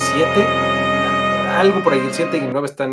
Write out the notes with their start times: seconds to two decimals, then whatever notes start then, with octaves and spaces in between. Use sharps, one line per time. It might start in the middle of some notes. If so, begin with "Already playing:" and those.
Already playing: F2 C3 G3 C#4 D#5
1.84 C3 D#3 G3 A#3 C#4 C5
2.13 D#5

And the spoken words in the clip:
siete. Ah, algo por ahí, el 7 y 9 están.